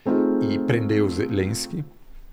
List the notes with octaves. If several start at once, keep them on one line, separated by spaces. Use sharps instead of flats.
A3 C4 D#4 F4 G#4